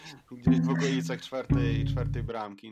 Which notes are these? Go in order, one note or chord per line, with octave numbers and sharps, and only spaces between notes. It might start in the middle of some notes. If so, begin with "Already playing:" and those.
E3 B3 C4
G#1 C#3 C#4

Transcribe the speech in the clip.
gdzieś w okolicach czwartej, czwartej bramki,